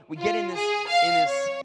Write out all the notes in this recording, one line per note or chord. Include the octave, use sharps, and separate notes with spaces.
F4
G#4
F5
C#5